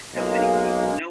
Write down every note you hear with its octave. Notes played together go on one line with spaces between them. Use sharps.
B1 G#3 A#3